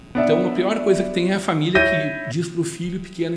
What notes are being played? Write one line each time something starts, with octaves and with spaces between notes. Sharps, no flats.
B3 D4 E5
E4 C#5 G6 A#6 D#7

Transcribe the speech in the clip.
Então, a pior coisa que tem é a família que diz para o filho pequeno